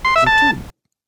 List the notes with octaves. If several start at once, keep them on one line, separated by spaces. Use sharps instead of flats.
C6
E5
A5